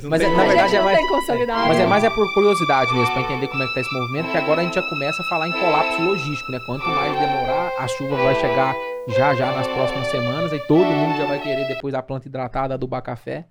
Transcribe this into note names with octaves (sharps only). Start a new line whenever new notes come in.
B3 E4 A4 B5
A3 E4 G4 C6
D6
B3 F#4 A4
E6
D6
C4 E4 A4 E6
C4 E4 A4
C4 F#4 A4 D6
G5
C5
A3 E4 G4 B4
B4
C5
C4 F#4 A4 D5
D4 F#4 A4 E5
A5
E5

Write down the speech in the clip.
mas é, na verdade é mais... Mas é mais é por curiosidade mesmo, para entender como é que tá esse movimento, porque agora a gente já começa a falar em colapso logístico, né? Quanto mais demorar, a chuva vai chegar já já nas próximas semanas, aí todo mundo já vai querer depois da planta hidratada adubar café.